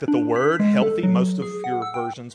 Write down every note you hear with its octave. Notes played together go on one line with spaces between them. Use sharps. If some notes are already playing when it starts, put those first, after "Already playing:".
D4
B6
G#3
A4
F#3
G#4
F#5
E6
G5